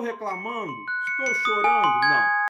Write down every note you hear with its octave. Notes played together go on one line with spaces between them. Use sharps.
C6
C#7
C6
C6
F#6
C#7
C#7
D#6
G#5
C6
G#6
C6